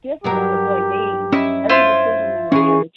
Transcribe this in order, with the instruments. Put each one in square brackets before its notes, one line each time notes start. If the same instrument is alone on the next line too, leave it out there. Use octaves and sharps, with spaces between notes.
[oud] G2 F#3 A#4 [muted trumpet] G4
[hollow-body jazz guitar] C#4 D#5 [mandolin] E4
[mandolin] E4 F4 C5
[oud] E3 G#4 [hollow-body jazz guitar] C#4 [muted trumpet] C#6